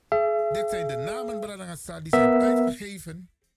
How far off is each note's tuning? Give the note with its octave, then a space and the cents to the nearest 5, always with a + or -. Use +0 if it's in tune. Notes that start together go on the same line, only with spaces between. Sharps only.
G#4 +35 E5 +40
B3 +0 A#4 +0 E5 +0